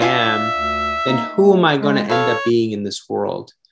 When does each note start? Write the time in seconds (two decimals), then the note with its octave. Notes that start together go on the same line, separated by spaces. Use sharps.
0.01 D4 F4 E5 G#5
0.53 D2
1.08 A#3 D#4
1.30 A3
1.82 G#3
2.10 A4 B4 C#5 F5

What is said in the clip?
am, then who am I going to end up being in this world?